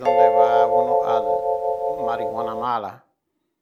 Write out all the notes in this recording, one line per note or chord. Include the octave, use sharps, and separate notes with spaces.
A4 C5 C#5 F5 A5